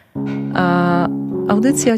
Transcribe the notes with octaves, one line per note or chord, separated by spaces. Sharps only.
C#2
C#4
C#2
F#3
D3